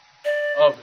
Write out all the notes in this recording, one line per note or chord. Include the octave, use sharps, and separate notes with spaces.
D5